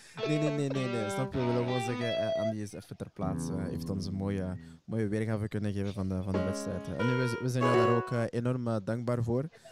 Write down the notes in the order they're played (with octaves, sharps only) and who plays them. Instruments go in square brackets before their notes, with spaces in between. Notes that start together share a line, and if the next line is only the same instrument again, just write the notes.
[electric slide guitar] A3
G3
F#2
G4
B3
E5
[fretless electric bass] E2 C#3
[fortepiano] G#3 C#4
[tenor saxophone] A#4 [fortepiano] B4
[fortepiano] E4 G#4 B4 [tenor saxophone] C#5
[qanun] F#4 [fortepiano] B4 E5